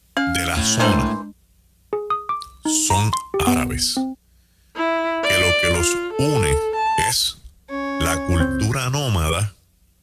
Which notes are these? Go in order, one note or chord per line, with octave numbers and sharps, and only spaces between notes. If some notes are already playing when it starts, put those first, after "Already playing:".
C#4 F5
A2
E3 G#3 D4 A#4 C5
G#4
D#6
D6
D#4
A#5
C6
G4
B3
C4
E4
D5
F4
A4
A5
C#4 C#5
C#2 C4 G6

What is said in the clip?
de la zona son árabes, que lo que los une es la cultura nómada